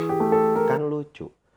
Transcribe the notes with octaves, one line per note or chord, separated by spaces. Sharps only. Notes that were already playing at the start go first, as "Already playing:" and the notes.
Already playing: E3 G#4
G4
A3
A4
A3 A#4